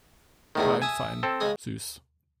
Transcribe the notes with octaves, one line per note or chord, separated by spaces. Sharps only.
E2 A2 D#3 C4 G#4
E5 G#5 A5 D#6
C4 A4
C#3 G#3 G#4